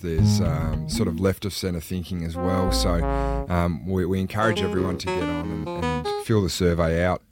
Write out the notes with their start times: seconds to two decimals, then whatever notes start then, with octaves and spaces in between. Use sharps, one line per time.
0.18 G#2
0.45 F2 C#3
0.61 F#1
0.73 D#3
0.91 A#3 E4
2.36 C4
2.67 A1
3.00 C#3
4.42 F3
4.56 G#3
4.75 C#2
5.07 F#3
5.21 D4
5.43 G#2
5.66 F3
5.82 B3
6.05 G#4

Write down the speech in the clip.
There's um, sort of left of centre thinking as well. So um, we, we encourage everyone to get on and, and fill the survey out.